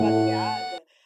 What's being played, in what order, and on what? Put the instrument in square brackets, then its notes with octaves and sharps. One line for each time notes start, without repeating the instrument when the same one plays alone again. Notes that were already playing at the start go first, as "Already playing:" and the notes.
Already playing: [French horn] A2 [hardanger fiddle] F#5